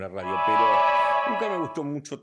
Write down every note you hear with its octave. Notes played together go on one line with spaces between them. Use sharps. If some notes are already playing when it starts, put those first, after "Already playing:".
C#5 D5 E5 G#5 B5